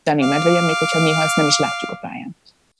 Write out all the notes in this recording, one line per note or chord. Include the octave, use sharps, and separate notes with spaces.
F5 D6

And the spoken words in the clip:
Dani Medvegyev, még hogyha néha ezt nem is látjuk a pályán.